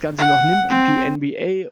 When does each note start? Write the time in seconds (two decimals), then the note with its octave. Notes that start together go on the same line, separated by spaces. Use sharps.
0.18 F#5
0.70 C4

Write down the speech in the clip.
Ganze noch nimmt, die NBA